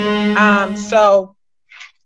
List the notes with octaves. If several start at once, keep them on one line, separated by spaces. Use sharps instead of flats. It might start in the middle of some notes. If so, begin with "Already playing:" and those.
Already playing: G#3